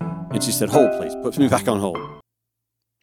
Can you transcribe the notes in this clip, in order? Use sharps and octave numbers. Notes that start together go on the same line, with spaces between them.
F#2 E3
C3 D4
C4 F4 G4 D#5 E5 F#5
G2 E3
D2 C6